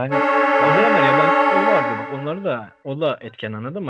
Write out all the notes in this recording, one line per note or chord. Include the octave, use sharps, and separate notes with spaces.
C#4 D4 A4 C#5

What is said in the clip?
Hani ya o dönemler yabancı kuralı vardı. Bak onları da o da etken anladın mı?